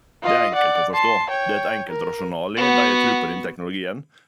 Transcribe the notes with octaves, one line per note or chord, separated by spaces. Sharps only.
F4 D#5
D5 F#5
A5 C6
C#5 G5
A#4
B3 F#4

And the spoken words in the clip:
Det er enkelt å forstå. Det er et enkelt rasjonale i. De har tro på den teknologien.